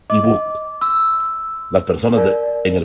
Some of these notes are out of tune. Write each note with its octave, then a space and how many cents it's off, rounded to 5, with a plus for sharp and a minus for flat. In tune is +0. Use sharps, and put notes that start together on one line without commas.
D#5 +10 D6 -10
C6 -25 E6 +0
A#4 +0 D5 +0 G#5 +45